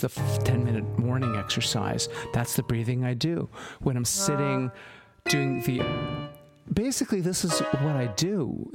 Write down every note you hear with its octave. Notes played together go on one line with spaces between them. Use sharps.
B1 G#2 C#3 A6 D7
D5 C#6 D#6 E6 A6 B6
D#1 A#4 C#7
A#5 B5 C#6
G3
F4 B6 D#7
A1 D#2 B2 D3 D5
D#4 B4 C#5 D#5 G#5 D#6